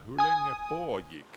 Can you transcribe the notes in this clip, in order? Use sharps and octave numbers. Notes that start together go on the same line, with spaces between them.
G#5 D#6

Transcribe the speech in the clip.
Hur länge pågick